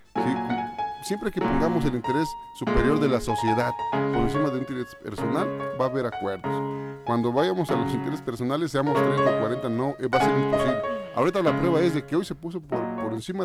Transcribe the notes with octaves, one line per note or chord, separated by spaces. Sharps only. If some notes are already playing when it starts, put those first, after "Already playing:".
A#2 F#3 G#5
G#5
F#5
G#5
G#5
A#2 F#3
A#5
A#2 G#3
G#5
A#5
G#5
A#5
A#5
C#3 G#3 G#5
F#5
C#5
C#3 G#3 A#4
C#5
C#5
D#5
F#5
C#3 G#3 A#5
G#5
G#5
C#3 F#3
A#4
C#3 G#3 C#5
C#5
D#5
F#5
C#3 G#3 G#5
D#5
C#5
D#5
C#5
C#3 G#3
A#2 F#3 D#5
C#5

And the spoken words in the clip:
¿sí? Siempre que pongamos el interés superior de la sociedad por encima de un interés personal, va a haber acuerdos. Cuando vayamos a los intereses personales, seamos 30 o 40, no, eh, va a ser imposible. Ahorita la prueba es de que hoy se puso por, por encima